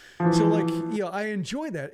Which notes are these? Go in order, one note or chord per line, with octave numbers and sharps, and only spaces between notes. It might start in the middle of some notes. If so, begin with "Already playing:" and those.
F3
E3